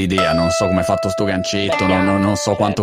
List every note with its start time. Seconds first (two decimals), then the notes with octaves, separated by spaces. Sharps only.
0.18 E5
1.72 D4